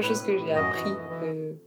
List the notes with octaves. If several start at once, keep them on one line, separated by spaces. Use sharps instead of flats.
A2 B4
A2
A2
F#2 D#5
E3
E3
E3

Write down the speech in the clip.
chose que j'ai appris euh,